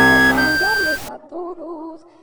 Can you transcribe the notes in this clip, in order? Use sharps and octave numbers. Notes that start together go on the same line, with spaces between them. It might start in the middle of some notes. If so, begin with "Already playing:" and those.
Already playing: C2 C3 G#6
G6